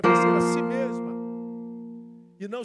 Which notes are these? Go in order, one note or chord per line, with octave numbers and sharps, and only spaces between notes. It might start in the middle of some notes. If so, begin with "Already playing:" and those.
F3 A#3 C5